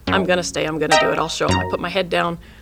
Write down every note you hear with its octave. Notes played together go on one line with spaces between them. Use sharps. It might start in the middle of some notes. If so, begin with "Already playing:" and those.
F#2
D#5 E5 G5 A#5
F#2 A#5